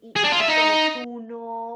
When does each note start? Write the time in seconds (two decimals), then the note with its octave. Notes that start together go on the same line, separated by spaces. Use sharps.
0.16 G#4
0.24 D4
0.32 F4
0.40 E5
0.48 D#4